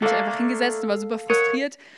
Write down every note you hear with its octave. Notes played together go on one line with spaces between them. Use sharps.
A3 A#3 D4 A4 F5
A#4 C#5 F#5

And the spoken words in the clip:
mich einfach hingesetzt und war super frustriert.